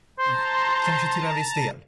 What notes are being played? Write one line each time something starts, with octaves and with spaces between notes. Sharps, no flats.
C5 A5 A#5 C6